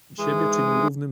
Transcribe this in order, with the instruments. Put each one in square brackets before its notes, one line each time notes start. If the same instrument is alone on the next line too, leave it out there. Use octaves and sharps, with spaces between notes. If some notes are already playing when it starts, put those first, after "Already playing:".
[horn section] G#2 E3 G#3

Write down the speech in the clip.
i siebie czynił równym